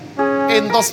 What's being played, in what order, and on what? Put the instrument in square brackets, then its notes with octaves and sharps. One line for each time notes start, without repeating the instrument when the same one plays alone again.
[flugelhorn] C#4 [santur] G#4
[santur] A#4